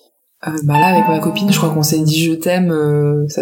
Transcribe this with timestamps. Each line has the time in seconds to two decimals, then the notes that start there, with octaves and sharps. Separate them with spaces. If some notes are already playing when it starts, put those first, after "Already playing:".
0.75 A5
0.96 G#3
1.48 D#3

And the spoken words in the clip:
euh, bah là, avec ma copine, je crois qu'on s'est dit je t'aime, euh, ça